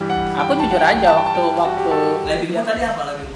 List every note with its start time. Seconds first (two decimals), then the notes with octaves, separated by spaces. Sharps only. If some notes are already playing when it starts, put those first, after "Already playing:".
Already playing: G2 E3 G3 G5
0.10 F#5
0.39 G5
0.60 A5
0.71 F#5
0.79 G5
0.98 G5
1.07 A5
1.17 G5
1.26 A5
1.35 G5
1.65 F#4
1.77 G4
1.91 A4